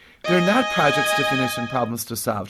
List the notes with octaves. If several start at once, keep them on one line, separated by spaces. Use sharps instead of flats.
D#5 G#5